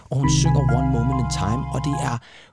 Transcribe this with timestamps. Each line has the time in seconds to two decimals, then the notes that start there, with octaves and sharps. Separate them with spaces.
0.23 C2 C3 D#3 B5
0.45 G#5
0.69 F5
1.12 C6
1.93 G#5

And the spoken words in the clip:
og hun synger One Moment in Time, og det er